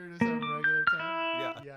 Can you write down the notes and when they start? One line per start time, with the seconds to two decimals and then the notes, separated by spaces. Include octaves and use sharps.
0.21 A#3
0.42 D6
0.64 G6
0.87 F6
0.99 E4